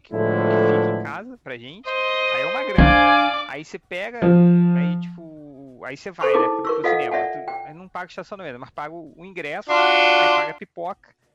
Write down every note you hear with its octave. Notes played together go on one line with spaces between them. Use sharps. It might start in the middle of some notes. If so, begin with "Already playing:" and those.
A2 D3 E3 F3 G#3 E4
C5 D#5 C6
D4 D5 F5 G#5 D6
F3
A4 C5 G#5 B5 C#6
D#4 E4 G#4 A#4 D6
A#4 C#6 E6
F4 A4 D#5 F5 F#5
D5 E5 F#5 G#5
G5
D4 F4 F#4